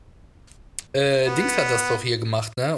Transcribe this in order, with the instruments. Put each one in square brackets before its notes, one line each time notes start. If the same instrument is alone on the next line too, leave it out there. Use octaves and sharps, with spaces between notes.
[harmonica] B3